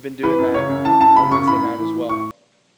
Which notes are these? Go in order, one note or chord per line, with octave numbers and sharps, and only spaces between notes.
E3 B4
F#2
C#3 C#5
F#2
E3 A5
F#2 A5
C#3 B5
F#2 C#6
A2 B5
A2
E3
E3
A2 C#6